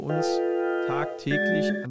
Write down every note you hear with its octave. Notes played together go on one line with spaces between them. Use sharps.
F4 A4 B4 D#5 F5 G5
G#3 F#4 D5 G#6 A6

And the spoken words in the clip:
uns tagtäglich an